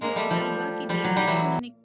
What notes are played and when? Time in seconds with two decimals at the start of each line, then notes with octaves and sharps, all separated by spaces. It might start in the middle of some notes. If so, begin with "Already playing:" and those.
0.01 G#3 A#3
0.16 G3 A3
0.31 F3 G3
0.89 F3 G3
1.04 F#3
1.16 G3
1.27 E3 F#3